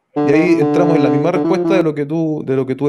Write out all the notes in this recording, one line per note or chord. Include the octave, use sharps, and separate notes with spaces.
D3
D#3
E3
D3
D3
E3
F3
E3